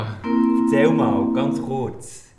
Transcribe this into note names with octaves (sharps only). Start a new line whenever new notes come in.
A#3 C4 E4 A#4